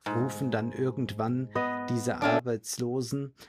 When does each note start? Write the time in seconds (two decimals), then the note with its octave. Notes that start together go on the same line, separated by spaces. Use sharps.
0.06 G#2
1.55 B3 D#5
2.22 A3 C#4 D4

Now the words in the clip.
rufen dann irgendwann diese Arbeitslosen